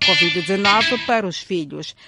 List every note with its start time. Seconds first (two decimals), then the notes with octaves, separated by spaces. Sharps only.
0.02 D4
0.65 D#4
0.81 E4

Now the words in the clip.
Covid-19 para os filhos.